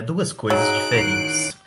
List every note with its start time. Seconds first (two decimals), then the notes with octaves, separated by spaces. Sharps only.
0.50 F#3 D#4 G#4 A#5 F#6 D7
0.94 A1 D#3 C7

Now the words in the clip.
duas coisas diferentes